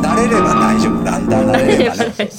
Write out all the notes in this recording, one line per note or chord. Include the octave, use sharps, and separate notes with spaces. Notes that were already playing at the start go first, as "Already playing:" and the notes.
Already playing: F#2 D#3 F#3 A3 D6
D6
D#3 F#3 A3 D#6
D#6
D6
A#1
A#2 A3 C4